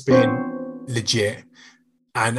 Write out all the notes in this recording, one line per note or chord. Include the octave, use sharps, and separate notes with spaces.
B3 C4 D4 F4 C5 C#5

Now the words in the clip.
being legit and